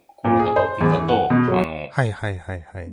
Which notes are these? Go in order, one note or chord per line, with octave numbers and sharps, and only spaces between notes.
A#2
G#4
C5
E2
E3
F#5
B2
F#3